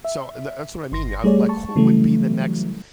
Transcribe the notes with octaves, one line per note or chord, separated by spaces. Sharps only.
E5
G1 C6 A#6
G3 A3 G#4 C#5 D5
A5 C#6
C#3 E3 F#3 G3 A3